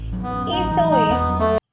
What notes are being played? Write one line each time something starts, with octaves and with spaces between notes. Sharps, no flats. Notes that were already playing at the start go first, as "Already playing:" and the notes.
Already playing: A1
F#3
B3
C#4
A1 D#4
E3 D#4
G#3 D#4
E2 B3
F#3
A3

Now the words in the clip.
Eso es